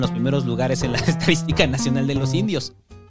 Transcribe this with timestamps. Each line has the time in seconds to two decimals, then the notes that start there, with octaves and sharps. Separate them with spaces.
0.04 F3
0.81 D#1
1.07 E3
1.51 D#2
1.79 A#3
2.15 C3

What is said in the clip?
los primeros lugares en la estadística nacional de los indios.